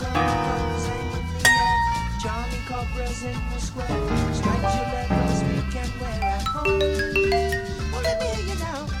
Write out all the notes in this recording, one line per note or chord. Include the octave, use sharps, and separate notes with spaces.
A#2 D#3 B3
A#5
D3 E4 G#4
D#2 A2
F1 G2 C6
D5 G5 D6
C2 F2 C#3 A3 G5
G5
E6
G4
D5
G#6
G4
F5
A#6
E5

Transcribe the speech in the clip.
Gold cups hang in the air. Charming cobras in the square. Striped leathers we can wear at home. Well, let me hear you now.